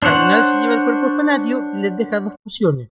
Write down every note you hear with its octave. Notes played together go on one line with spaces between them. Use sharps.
D4 C5 C#5 F#5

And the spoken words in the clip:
Cardinal se lleva el cuerpo de Fanatio y les deja dos pociones.